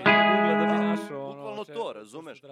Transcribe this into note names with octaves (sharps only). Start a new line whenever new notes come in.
G#3 E4 G#4